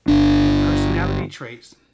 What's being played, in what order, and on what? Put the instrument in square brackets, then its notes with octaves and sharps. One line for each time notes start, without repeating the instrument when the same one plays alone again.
[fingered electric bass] G1 D4